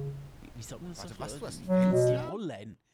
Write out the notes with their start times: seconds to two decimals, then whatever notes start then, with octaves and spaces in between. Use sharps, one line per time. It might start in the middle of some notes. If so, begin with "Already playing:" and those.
Already playing: C#3
1.68 F#3
1.92 B2